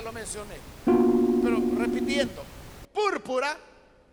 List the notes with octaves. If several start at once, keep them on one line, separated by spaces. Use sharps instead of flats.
A#3 B3 D4 F4 F#4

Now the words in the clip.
lo mencioné, pero repitiendo, púrpura